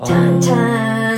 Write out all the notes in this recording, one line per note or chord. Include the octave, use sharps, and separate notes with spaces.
F3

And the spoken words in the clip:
Chan, Ah, chan.